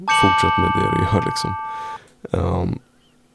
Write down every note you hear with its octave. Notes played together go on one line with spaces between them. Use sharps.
A5 D6 G6 C#7 E7 F#7